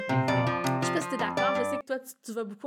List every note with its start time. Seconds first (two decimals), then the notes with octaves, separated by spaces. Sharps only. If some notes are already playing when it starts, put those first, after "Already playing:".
Already playing: C5
0.09 C3
0.28 F2 D5
0.47 F3
0.64 C3
0.82 F3
1.01 F3
1.19 F2
1.37 G3 D5
1.55 G2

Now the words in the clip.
Mm-hmm. Je sais pas si tu es d'accord, je sais que toi, tu, tu, vas beaucoup